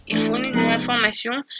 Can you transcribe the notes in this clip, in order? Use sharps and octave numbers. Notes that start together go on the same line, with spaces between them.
E3 A3 D4
C3 F3 G#3 B3 D#4 F#6